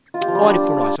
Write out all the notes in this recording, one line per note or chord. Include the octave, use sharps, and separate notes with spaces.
F4
G4
F3
G3
D4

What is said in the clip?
ore por nós.